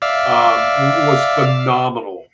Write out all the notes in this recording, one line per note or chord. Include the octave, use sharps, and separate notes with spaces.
D5 E5 F5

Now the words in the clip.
um, was phenomenal.